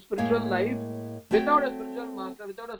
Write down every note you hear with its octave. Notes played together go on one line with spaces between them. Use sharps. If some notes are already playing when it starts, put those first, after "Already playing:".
A2 G#3 A#3 C#5 F5
A3 C4 F#4 C#5 G5